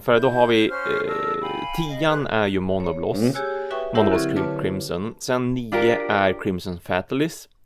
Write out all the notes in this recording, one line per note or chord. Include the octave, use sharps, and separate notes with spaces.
E4 G6
C#4 F#4 C5 F6
A#4 D5 A5 E6
F5 G5 G#5 B5
D#5 F5
G#4 B4 F#6
A#3 C#5
G4 G#4 C#5 G#5 E6 F#6
F#4 B4 E5 G5 C#6 D#6
E4 G4 A#4 C5 E5 F#5
D3 F#3 C4 C#6 F6 G#6
B4 C#5 A5 D6 F6
D4 F4 G4 A#4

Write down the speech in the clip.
För då har vi eh, Tian är ju Monobloss. Mm. Monobloss Crim Crimson. Sen nio är Crimson Fatalis.